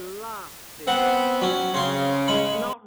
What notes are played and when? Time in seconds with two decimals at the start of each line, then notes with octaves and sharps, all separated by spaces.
0.88 B3 C4 F#5
1.41 F#3 C#4
1.74 C#3 C4 C6
2.28 G#3 B5